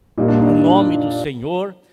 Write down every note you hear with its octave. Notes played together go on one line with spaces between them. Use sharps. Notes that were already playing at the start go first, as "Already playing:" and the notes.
A#2 G3 A#3 D#4
D4
D#4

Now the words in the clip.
o nome do Senhor,